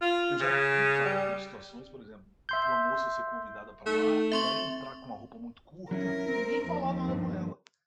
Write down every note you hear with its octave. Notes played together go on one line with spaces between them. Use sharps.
F4
C#3
G3
E5 C6 G6
A3 D#4
C4 E5 C6 C#6
F#3 C#4 E4 A#4
C4
D#2 F3
G2